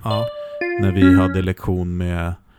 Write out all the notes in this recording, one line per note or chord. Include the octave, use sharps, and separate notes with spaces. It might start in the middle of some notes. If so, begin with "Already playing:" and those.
D5
F4
C#4